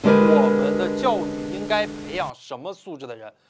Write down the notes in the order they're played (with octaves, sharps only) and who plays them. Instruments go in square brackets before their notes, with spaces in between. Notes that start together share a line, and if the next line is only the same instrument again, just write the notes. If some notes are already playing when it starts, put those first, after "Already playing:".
[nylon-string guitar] D3 G#3 G4 A#4 B4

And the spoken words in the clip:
我们的教育应该培养什么素质的人？